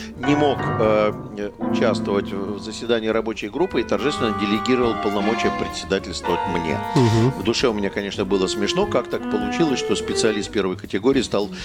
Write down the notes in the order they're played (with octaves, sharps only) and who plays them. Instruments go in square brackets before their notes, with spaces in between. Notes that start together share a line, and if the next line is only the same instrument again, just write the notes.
[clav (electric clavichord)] C2 G#2 C#3 F4 F#4 F#5
G#1 B2 D3 G3 A3 A#5
[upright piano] A2 F3 B3
[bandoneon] B4
[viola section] G#3 [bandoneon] G4 C#6 F#6 [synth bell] D#6
[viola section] F5
[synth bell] G#3 D#4 [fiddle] F4
[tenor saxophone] A#3 [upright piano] B4 A5 A#5
[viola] F4
B3
A4
G4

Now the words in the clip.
не мог э, э, участвовать в заседании рабочей группы и торжественно делегировал полномочия председательствовать мне. В душе у меня, конечно, было смешно, как так получилось, что специалист первой категории стал